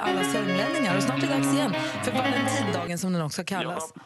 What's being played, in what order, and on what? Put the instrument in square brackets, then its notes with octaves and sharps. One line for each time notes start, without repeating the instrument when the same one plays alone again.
[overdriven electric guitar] C#3 [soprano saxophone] F#4
[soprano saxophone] G#4
D#5
C#5
D#5
C#5
[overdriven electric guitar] C#3
C3
C#3
[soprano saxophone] D#4
C4
C4
[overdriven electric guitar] C3 [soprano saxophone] D#4
[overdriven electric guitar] G#2
[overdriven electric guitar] A2 [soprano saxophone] C4
[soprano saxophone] C#4
C#4
C4
C#4
G#4